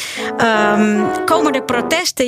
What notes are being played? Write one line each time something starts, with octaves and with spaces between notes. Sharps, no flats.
A3 B3 C#4
D#2 C#3 F#3 A3 A#3 F4
G#2 D#4 F4 F#4
C#3 C4 D4 A4
E2 A#2 F3 G3 B3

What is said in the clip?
Um, komen er protesten?